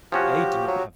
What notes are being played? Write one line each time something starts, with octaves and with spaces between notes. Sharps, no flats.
F3 C#4 F#4 G4
F#3